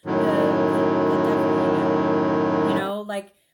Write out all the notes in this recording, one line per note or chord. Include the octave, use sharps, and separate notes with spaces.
F#2 A2 D#3 F#3